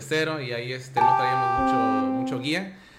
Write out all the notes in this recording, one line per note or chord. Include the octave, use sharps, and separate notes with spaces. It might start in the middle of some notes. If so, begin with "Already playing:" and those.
G4 G#5 A5
C4